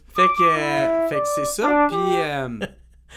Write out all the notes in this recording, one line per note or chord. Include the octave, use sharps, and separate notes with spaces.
D6
E4
D5
D4
G4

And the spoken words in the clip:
Fait que, euh, fait que c'est ça. Puis, euh,